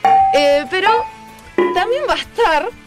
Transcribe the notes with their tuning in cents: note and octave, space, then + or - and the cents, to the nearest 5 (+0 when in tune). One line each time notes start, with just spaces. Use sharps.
G5 -15
A5 +0
F4 +35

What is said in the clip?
Eh, pero también va a estar